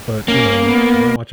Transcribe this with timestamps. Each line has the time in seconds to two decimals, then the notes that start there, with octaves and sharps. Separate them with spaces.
0.28 A#3 C#4
0.66 B3